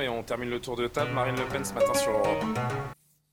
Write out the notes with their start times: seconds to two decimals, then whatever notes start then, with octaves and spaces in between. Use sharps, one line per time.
0.99 B2
1.37 C3
1.50 G2
1.80 C#5
1.94 C#4
2.24 D#3
2.41 A3
2.56 B2
2.70 C#3